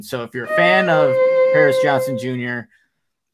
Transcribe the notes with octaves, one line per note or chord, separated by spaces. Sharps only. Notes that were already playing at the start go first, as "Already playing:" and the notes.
D#5
C5